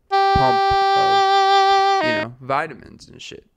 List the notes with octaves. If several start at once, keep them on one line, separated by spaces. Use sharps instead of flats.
G4
D#4